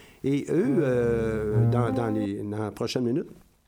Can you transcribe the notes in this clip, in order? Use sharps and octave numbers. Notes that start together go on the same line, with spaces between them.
C#3
C#2
A#2
C4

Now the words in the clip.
Et eux, euh, dans, dans les, dans la prochaine minute,